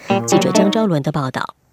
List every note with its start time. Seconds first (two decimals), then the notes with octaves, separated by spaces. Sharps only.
0.10 A#2 G3
0.32 F#3 G3
0.55 A3 D#4